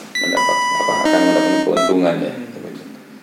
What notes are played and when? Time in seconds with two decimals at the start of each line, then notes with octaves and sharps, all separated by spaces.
0.15 B6
0.37 B5
1.05 D#4
1.77 E5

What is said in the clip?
mendapat apa akan mendapatkan keuntungan ya Hmm.